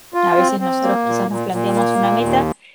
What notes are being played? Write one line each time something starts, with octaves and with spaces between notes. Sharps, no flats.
F4
C4
C4
A#3
A#2
A#2
A#2
A#3
A#2
D#2